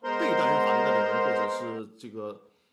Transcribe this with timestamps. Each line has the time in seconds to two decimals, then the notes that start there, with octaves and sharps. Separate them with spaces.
0.04 G#3 B3 A#4 C5 A#5 C6